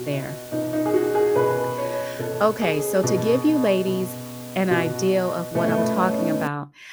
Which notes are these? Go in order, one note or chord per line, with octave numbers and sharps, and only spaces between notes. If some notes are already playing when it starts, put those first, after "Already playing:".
Already playing: B2 F#4
E4
B2 D#4
D#4
G#4
F#4
G#4
B2 B4
C#5
B2 A4
G#4
B2
B2
B2 F#4
B2 A3
A3
B3
C#4
D#4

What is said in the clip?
there. Okay, so to give you ladies an idea of what I'm talking about,